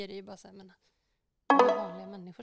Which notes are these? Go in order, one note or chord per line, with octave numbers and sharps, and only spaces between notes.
C#4
B3
E5